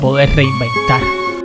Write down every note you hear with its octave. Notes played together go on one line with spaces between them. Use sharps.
D6
C#6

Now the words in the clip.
poder reinventar.